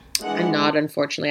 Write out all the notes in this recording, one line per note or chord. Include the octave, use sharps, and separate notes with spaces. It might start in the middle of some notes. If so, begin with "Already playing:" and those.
E3 G#3 D4 F#5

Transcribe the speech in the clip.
I'm not, unfortunately.